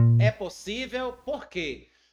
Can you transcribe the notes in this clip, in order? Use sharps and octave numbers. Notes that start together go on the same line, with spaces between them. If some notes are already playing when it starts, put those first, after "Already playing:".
Already playing: A#2